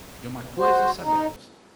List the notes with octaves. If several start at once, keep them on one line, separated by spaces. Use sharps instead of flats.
F#4 C5
D#4